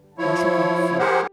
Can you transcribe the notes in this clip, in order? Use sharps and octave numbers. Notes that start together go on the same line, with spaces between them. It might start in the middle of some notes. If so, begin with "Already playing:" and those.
F3 E4 C#5
G4 G#4 A#4 C5 F#5